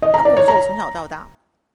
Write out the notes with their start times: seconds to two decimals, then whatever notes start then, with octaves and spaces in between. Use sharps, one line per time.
0.02 D#5
0.14 A#5
0.25 D5
0.37 C#5
0.48 A#5